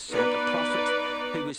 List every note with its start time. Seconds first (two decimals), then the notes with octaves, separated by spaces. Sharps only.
0.11 B3 D#4 B4 D5